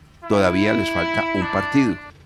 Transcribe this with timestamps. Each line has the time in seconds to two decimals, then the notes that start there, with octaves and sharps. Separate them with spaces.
0.24 E4
1.42 D4